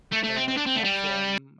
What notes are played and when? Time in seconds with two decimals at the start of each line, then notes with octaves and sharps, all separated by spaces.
0.12 A3
0.24 A3
0.36 C4
0.48 C4
0.57 D4
0.66 C4
0.75 A3
0.84 G3